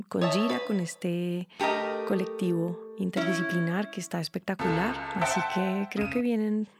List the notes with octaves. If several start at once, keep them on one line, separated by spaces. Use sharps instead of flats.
C#5 D#5 E5 A5
B4 B5
A3 G4 G#4 A#4 D#5
C#4 E4
C#2 F#2 A4
C5 E5 F#5 G5 A5
C#3 D#7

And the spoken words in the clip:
con Gira, con este colectivo interdisciplinar que está espectacular. Así que creo que vienen